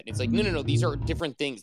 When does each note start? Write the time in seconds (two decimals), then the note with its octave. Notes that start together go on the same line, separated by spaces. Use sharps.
0.10 G#2
0.24 A#3
0.36 A1
0.51 D#4
0.65 A#2
0.88 A1
1.02 D2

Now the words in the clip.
And it's like no no no these are different things.